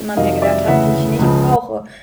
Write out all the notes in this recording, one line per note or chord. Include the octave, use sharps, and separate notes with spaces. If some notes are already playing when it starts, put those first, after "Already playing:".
F2 C3 D#3 F#3 D#5 F5
D5 E5
D2 C#3 E3 E5 F#5
C#2 C#3 F3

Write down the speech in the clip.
immer mehr gelernt habe, die ich nicht brauche.